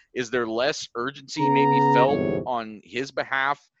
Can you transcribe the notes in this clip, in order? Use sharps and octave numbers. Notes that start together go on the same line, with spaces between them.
C#3 B3 A#5
G1 E2 G#2 C3 C#5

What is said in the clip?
Is there less urgency maybe felt on his behalf